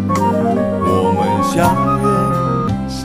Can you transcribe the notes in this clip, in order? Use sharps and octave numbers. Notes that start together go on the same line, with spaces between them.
F3 C#6
A#3 A#5
D#5
A#2 F5
C#5 D#5
A#4
C#6
F3
A#4 A#5
F3 G#5
A#5
C#4 C#6
C#4
C#5 A#5
C#6
C#4 D#6
C#4
D#6
F3
F3
A#3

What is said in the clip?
我们相约